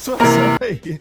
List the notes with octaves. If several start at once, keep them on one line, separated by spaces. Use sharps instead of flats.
C3 E3 A#3 A#4 A#5